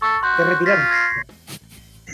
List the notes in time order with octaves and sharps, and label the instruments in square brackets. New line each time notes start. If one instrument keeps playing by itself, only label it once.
[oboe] A4 [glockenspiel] C#6
[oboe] F#4 [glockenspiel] C6 G6
[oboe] F4 [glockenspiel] A#6 B6
[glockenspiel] G#6 A#6 C7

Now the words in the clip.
de retirarme.